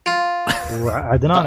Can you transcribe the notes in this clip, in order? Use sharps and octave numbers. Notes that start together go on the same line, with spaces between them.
F4